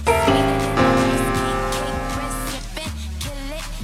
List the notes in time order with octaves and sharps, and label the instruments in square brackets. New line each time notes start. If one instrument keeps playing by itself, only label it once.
[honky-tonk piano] F1 A#4 D7 [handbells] E5 A5
[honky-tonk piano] G#1 C#4 F#7 [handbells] G4 G5
[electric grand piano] A#2 C4